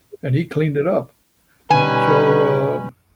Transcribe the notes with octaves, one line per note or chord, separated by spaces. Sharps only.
B2 D3 G3 C#4 D#4 B4 G#5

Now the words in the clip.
and he cleaned it up. So,